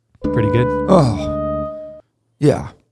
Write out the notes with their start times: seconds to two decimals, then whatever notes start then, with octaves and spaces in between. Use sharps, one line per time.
0.24 D2 G#3 D4 B4
1.18 D#5